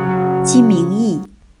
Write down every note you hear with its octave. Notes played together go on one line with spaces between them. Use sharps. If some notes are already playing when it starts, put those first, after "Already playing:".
Already playing: C#3 F#3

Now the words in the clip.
其名义，